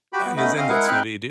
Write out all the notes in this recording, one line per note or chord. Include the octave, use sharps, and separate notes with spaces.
F#4 G4 G5 B5
B3
A3 B3 C#4 D#4 D#5 B5
C4 C#4 D#5 F5 F6
G#3 E4 G#4 A#4 F#5
C4 D#4 G5 B5 F6 F#6